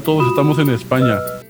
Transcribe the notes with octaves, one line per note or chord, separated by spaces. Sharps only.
F4 F#4 B5 D#6 E7
B4 D#5 E6 F6